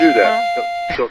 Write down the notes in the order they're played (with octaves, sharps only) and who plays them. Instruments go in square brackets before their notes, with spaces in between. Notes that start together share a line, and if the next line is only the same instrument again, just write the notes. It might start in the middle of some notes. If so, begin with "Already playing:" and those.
Already playing: [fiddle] F5